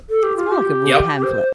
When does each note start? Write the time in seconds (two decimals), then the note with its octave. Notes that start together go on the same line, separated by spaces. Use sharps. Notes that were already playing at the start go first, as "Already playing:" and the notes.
0.10 A4
0.23 G4
0.36 F4
0.51 G4
1.23 C5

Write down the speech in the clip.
It's more like a rule Yep. pamphlet.